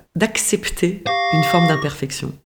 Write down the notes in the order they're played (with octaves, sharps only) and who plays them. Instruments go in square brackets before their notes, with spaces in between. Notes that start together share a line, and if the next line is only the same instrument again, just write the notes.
[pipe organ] G4 C#6 A#6 [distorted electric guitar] F5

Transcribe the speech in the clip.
d'accepter une forme d'imperfection.